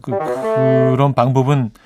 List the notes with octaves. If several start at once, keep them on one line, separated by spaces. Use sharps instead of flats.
G3
D#3
B2
C3
A3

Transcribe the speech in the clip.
그, 그런 방법은